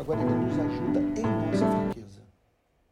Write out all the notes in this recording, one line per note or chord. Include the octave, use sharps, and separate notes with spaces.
A2
B2
A2
G2
G2
A2
G3
A3